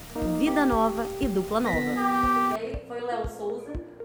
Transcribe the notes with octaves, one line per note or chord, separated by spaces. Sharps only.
A#3 D#4
G4
B3 A#6 B6
G4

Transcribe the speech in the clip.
Vida nova e dupla nova. E aí foi o Léo Souza